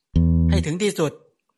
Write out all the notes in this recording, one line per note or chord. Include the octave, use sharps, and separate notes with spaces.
E2